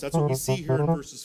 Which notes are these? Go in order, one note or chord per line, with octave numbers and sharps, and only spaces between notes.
E3
D3
C3
C3
C3
D3
E3